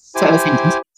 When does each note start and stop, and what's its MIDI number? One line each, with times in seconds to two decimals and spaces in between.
0.15 0.77 64
0.15 0.77 67
0.15 0.77 72
0.15 0.77 80
0.15 0.77 86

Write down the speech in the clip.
veröffentlichen?